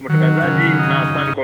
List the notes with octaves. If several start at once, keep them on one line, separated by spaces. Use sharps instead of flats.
D#3 F#3
C#3
D#4
C#3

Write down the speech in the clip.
mtangazaji, na asante kwa